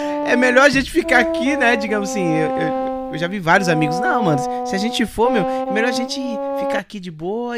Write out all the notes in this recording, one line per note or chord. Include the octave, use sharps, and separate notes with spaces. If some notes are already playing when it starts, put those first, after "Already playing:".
Already playing: D4
E4
C#4
C4
B3
C4
C4
C#4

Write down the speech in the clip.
É melhor a gente ficar aqui, né? Digamos assim, eu, eu, eu já vi vários amigos. Não, mano, se a gente for, meu, é melhor a gente ficar aqui de boa